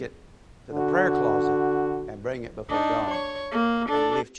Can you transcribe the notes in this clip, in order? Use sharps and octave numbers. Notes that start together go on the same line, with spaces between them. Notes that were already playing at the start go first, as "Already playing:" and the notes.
D3 F#4
D4 D#4
C#5
A#3
D4 A4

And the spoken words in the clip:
it to the prayer closet and bring it before God and lift